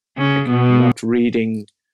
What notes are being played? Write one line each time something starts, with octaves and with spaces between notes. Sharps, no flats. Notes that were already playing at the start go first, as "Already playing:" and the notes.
C#3 C#4
B2 B3